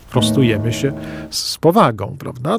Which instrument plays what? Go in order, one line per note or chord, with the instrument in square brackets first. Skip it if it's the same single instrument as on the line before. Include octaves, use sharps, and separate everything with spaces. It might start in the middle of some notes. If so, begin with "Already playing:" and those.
[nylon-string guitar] D#2 A2 B3 D#4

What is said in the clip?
prostujemy się z powagą, prawda?